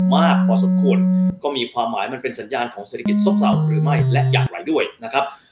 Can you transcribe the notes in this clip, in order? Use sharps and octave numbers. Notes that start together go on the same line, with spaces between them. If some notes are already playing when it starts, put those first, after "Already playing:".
Already playing: F#3
G#3
D#3
C3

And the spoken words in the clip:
มากพอสมควรก็มีความหมายมันเป็นสัญญาณของเศรษฐกิจซบเซาหรือไม่และอย่างไรด้วยนะครับ